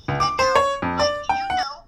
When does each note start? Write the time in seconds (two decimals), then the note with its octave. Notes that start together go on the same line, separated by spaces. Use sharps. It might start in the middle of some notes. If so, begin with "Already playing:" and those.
0.08 C#2
0.20 D6
0.39 C5
0.55 C#5
0.82 F2
0.99 D5
1.29 G5
1.50 F#5